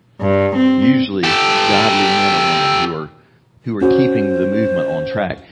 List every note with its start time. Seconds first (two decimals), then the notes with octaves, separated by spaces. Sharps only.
0.21 G2
0.56 C4
1.23 G4 A4
3.81 C#4 F#4 C5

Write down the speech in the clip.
Usually godly men or women who are who are keeping the movement on track.